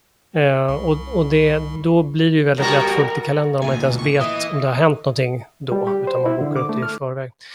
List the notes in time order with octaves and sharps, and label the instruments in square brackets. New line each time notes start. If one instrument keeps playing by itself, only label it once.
[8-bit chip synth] C2
[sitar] B2 G3 F#4 [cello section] A#4
[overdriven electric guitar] D2 A#2 [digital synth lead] G#5
[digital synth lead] C#6
[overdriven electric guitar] E3 [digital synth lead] D#5 [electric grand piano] E5 [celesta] D#6
[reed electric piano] G3
G4
C5
E4
D3
D6
A3
F6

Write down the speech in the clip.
Eh, och och det, då blir det ju väldigt lätt fullt i kalendern om man inte ens vet om det har hänt någonting då, utan man bokar upp det i förväg.